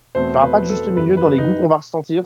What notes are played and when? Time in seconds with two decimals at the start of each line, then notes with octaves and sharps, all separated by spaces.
0.15 E2 B2 A3 C4 C5
0.42 B4
0.70 A4
0.97 F#2 E3 G3 B3 B4
1.17 B4
1.38 D#4